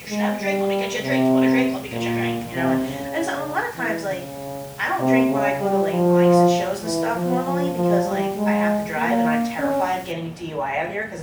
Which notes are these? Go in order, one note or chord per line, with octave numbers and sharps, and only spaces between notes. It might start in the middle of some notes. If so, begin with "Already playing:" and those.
G#3
G3
C3
A#2
C3
C#3
E3
C#3
C3
C#3
G3
F3
E3
F3
F3
F3
G3
G#3
A#3
C#4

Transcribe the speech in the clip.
You should have a drink. Let me get you a drink. You want a drink? Let me get you a drink." You know, and, and so a lot of times, like, I don't drink when I go to like mics and shows and stuff normally because like I have to drive and I'm terrified of getting a DUI out here because